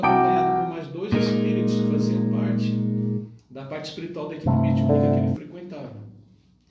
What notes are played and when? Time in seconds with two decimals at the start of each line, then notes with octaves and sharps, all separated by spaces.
0.03 C2 F#4 G5 A5 D6 D7
1.12 A#2 G#3 D#4 A#4
4.46 G2 C3 A3
4.89 D3